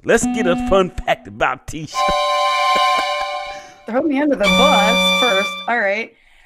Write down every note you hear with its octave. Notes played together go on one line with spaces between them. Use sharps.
B3
D5 F#5 G5 C6
F#3 D6